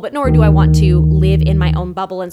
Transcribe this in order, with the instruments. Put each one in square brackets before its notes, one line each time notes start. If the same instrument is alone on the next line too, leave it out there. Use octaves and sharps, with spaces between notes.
[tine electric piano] D2 D#3